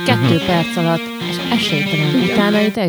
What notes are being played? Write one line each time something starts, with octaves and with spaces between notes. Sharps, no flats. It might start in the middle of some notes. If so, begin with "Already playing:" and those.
Already playing: F3
C#4
G3
G#3
A#3
F3
C#4
C4
A#3
G#3
G3
G3
F3
G3
F3
G3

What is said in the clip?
kettő Mhm. perc alatt, és esélytelen. Igen. Utána itt